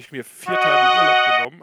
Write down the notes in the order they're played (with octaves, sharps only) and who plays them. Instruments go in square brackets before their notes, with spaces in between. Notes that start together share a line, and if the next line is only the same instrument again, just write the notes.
[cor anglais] F#4 [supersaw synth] D#5 F#5